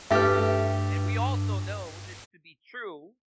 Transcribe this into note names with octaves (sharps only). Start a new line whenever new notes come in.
G2 A3 G4 B4 E5